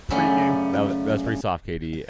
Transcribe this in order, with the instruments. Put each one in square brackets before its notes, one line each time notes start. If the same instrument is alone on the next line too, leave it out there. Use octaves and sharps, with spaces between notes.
[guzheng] F#2 C#3 G3 A3 C#4 F#5